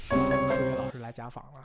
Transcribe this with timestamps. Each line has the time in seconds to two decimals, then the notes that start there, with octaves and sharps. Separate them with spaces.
0.11 C#2 C3 G3 C4 C#5
0.31 C#5
0.50 C5